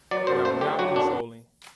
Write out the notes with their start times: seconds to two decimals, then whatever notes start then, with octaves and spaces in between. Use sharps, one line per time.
0.11 F#3 D5
0.27 F#2 C5
0.45 A3 C5
0.61 D3 G4
0.79 F#3 F#4
0.95 F#2 D4